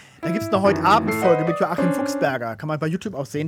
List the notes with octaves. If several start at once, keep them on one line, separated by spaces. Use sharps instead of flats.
E4
F#2 D#3 E3
A2 A4 C7
B4 C5 D#5 F#5
D5 D#6
C#4 D4 C5